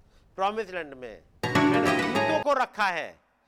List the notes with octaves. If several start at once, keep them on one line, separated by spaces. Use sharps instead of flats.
B2 A#5
D4 E4 F#4
A#3
E4 G4 D#5 G5
B4 F#5
A2 G#4 A#5